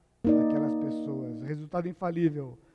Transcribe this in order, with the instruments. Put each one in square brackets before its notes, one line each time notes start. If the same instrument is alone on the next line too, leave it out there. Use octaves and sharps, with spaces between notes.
[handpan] A#3 D#4 D5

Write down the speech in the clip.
aquelas pessoas. Resultado infalível,